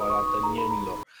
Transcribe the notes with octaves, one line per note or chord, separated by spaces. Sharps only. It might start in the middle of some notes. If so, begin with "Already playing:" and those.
Already playing: D#4 F#4 B4 D#6
C#6
C#6
D#4 G#4 B4 A#5
B5
A#5